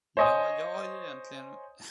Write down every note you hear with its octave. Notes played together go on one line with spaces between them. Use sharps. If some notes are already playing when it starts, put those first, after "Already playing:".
C5 C#5 D#5 G#5 D#6